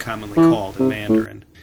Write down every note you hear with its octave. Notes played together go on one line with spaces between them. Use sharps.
E3
C3
A2